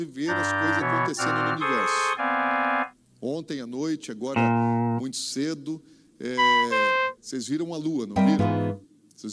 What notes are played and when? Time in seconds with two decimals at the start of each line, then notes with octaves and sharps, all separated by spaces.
0.28 G2 D4 D5 A#5 G6
0.79 B2 E3 B3 C#5
1.18 A#2 C4 F#4 D5 F6
1.61 G#4 A4 C5 C6 C#6 D#6
2.18 B3 C4 D5 F5 G#5
4.36 A#2
6.38 B5
6.72 C5
8.16 G3 C4 A#4 D#5 E5 G5
8.39 G#2 E3 G#3 B3 D#4 F4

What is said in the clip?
e ver as coisas acontecendo no universo. Ontem à noite, agora muito cedo, é, vocês viram a lua, não viram? Vocês